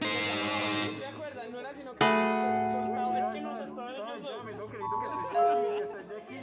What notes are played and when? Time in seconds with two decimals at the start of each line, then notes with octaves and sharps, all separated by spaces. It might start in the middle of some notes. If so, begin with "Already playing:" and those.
0.02 D#4 C5
2.01 A3 F#4 G#4 F#5 B5
4.81 A5 B5 C#6
5.35 G#4 F5 E6